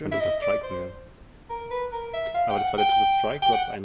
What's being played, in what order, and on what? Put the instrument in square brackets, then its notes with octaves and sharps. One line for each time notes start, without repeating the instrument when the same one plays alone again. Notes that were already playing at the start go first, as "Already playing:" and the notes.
[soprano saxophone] E5
D#5
D5
C5
A#4
B4
A#4
E5
F5
G5
F#5
G5
G5
F#5